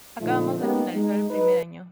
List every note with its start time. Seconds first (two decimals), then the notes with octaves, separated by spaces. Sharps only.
0.20 A#2 D3 F3 A3 D#4
0.59 G#3 A#3 B3 C#4 D#4 G4
0.94 G#3 D#4
1.30 D#4 B4